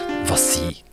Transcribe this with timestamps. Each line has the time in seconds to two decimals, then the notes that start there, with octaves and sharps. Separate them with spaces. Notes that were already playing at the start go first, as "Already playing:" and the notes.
Already playing: F4 G4
0.09 D4
0.30 C4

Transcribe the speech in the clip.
was sie